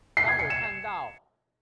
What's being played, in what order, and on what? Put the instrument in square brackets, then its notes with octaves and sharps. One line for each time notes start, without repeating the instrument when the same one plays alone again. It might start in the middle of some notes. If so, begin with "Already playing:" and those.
[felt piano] C7
G#6
C#7
E7